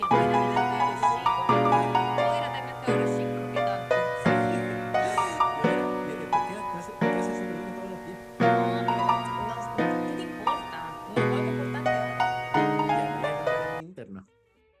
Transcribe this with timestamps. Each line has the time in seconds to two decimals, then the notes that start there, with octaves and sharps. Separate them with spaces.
0.02 D6
0.11 B2 G#3 B3 F4 G#5 B5
0.34 G#5 B5
0.56 F#5 A#5
0.80 G#5 B5
1.03 G#5 B5
1.26 A#5 D6
1.49 B2 G#3 D4 F4 A#5 D6
1.65 D6
1.72 G#5 B5
1.95 F#5 A#5
2.18 D5 F5
2.87 B2 G#3 B3 D4
3.56 D5 F5
3.91 B4 D#5
4.25 A#2 F#3 D4 F4 D5 F5
4.94 D#5 F#5
5.18 A#5 D6
5.40 A#5 D6
5.64 F#3 B3 D4
6.33 G#5 B5
7.01 F#3 A#3 D4
8.40 B2 F#3 A#3 F4
8.88 A#5
8.99 B5
9.09 A#5 D6
9.78 F3 B3 D#4
10.47 A#5 D6
11.16 B2 G#3 B3
11.86 D#5 F#5
12.20 F#5 A#5
12.54 D3 G#3 D#4 F#5 A#5
12.79 A#5
12.89 F5 G#5
13.24 D5
13.47 B4 D#5